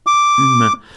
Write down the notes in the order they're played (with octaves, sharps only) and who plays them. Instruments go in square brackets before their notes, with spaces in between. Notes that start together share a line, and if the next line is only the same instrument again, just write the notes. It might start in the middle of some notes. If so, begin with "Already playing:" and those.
[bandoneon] D6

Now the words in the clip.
une main.